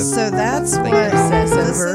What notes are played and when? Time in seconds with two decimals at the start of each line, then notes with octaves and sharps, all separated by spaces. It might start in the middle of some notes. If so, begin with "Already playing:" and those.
Already playing: C#3
0.12 G4
0.32 C#2 F#4
0.52 F4
0.72 E3 G4
0.92 G#4
1.12 E3 G4
1.32 A4
1.51 C#2 A#4